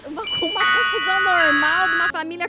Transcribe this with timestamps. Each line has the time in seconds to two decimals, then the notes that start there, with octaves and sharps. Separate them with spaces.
0.24 D7 F#7
0.60 C#6 D#6 F#6 A#6 B6 C#7
1.38 D#6 E6 G#6 A#6 F7